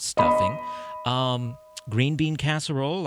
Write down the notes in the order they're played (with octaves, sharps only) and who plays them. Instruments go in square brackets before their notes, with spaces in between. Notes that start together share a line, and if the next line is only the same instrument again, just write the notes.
[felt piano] D#5 B5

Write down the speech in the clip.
stuffing. Um, green bean casserole.